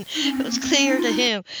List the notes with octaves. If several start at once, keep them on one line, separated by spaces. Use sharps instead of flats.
D#4
C#4
C4
A#3
C4
C#4
D#4
F4
D#4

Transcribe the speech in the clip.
It was clear to him